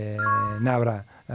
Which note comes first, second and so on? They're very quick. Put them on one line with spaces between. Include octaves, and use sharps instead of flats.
F6 G#6 C#6